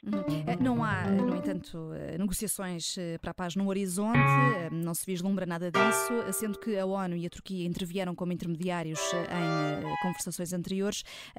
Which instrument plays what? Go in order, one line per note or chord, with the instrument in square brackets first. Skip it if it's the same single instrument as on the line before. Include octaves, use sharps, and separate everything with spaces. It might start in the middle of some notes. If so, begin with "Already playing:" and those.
[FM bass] D4
D#3
F3
B2
D#3
G#2
G3
B3
D4
[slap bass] C#3 [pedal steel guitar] C#4
[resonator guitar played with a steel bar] G4 A#4 E5 F#5 G5 A5
[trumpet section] E4 G4 C#5 D5
D#4 G4 D5 F5
G#5 B5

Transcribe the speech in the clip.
Uhum. Eh, não há, eh, no entanto, negociações para a paz no horizonte, não se vislumbra nada disso, sendo que a ONU e a Turquia intervieram como intermediários em conversações anteriores.